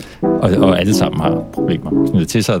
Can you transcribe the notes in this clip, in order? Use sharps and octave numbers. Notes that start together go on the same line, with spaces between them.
E3 G3 B3 E4
C#3 G3 C#4 E4
F#3 C#4 E4
A2 E3 B3 D4
C#3 G3 B3 E4
C#3 G3 C#4 E4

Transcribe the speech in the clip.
Og, og alle sammen har problemer knyttet til sig.